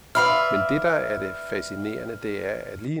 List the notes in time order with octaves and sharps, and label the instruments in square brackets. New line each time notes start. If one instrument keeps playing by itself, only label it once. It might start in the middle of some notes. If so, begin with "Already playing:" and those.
[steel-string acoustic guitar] B4 D5 E5 [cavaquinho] F5 B5 C6 [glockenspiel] F6